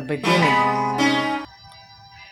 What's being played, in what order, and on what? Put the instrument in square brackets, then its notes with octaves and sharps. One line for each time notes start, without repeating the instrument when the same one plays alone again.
[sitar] E3 G3 A3
[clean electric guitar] C3 G#3 B5 [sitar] B3
[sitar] C#4 D#4